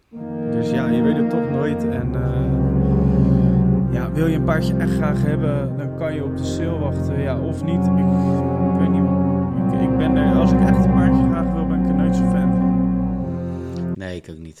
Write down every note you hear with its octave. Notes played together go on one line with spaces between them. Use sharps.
F2 D#3 A#3
C#2 C3 F#3
C2 C3 F3
F1 F2 C3 D#3
F2 C3 F#3 C#4
C2 A#2 F#3 C4
A#1 A#2 F#3 C4
F2 C3 F3